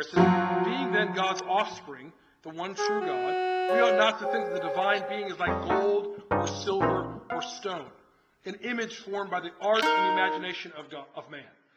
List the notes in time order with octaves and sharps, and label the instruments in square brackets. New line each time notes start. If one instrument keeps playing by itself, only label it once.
[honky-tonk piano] F3 F#3 F4 F#4
[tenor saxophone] G#4
F#4
[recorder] C#5
[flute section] G#4 C5 C#5 G5
[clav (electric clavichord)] F2 G3 C#5 D#5
A3 D#4 F4 F#4
G2 C#3 F3 G3 D#4
A#1 A#2 E3 C4 D#4 A#5
B3 F5
[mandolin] D#4 A#4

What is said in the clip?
It says, Being then God's offspring, the one true God, we ought not to think that the divine being is like gold or silver or stone, an image formed by the art and the imagination of, God, of man.